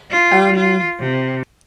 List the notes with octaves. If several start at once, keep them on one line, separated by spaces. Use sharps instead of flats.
F4
F4
C3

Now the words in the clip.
Ähm,